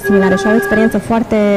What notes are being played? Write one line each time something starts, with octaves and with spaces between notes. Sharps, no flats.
G4 G#6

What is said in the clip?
similare și au o experiență foarte